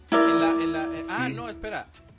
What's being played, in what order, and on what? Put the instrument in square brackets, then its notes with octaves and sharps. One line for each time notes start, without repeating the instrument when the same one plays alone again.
[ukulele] E4 A#4 D5